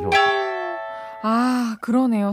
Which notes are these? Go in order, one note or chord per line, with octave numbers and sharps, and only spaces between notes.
A4 C#5 E5 G5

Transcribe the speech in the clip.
저. 오. 아, 그러네요.